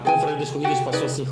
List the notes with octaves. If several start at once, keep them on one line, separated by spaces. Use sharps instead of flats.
G#4 G5 G#5
F#4 G4 F#5 G5
D#4 G#4 B4 D5